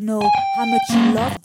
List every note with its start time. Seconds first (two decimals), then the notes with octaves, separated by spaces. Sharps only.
0.21 G#5
0.35 G5
0.90 A#3 C#4
1.17 D2 G2